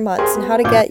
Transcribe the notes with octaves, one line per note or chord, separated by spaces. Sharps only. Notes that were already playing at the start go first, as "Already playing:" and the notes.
G4 G#4 A#4 C5 G#5 C6
B3
A1 A#2 F4 D6 G6 G#6